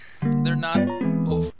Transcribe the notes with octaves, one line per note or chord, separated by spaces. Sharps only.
D3 G3 A#3
G#2 G3 B3 F4 D5
F4 C#5 A#5
E3 G#3 B3 C4
D#2 A4